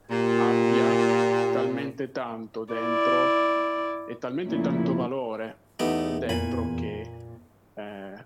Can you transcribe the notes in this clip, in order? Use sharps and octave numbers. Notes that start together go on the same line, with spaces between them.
A#2 G4
E4 D5
F2 A#2 C#3 A3 E4
E2 A3 B3 D#4 G4
F2 A#2 G#5 B5